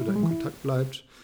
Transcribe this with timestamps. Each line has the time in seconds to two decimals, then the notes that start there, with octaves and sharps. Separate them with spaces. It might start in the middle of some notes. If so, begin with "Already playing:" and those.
0.01 E4
0.08 G3
0.16 G#3
0.23 E3
0.31 E4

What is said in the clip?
oder in Kontakt bleibt.